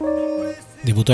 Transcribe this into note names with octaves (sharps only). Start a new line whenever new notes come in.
D#4 C#5 D5